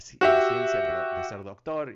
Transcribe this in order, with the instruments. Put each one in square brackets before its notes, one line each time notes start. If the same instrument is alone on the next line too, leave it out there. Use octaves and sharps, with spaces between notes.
[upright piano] F#4 G4 E5